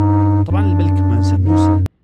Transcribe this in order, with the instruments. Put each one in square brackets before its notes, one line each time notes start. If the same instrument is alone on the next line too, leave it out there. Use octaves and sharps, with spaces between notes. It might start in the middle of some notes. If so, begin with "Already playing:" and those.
Already playing: [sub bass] G2 [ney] D#4
[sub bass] F#2 [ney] D4
[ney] D#4